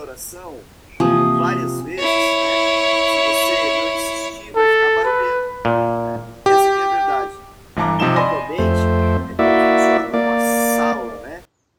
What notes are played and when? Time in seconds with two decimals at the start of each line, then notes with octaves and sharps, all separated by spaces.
1.00 C3 E3 F3 A#3 G#5 D#6
1.99 E4 C#5
4.56 A4
5.04 B4
5.65 A#2
6.46 G4
7.77 G1 E3 A5 A#5 D6
7.99 C3 F3 D#4 E7 G7
8.16 D5 D#5 G#5 B5 C6 A#6
8.58 F2 A3 C5
9.39 A#3 E4 F#4 D5 E5
10.14 A#3 D5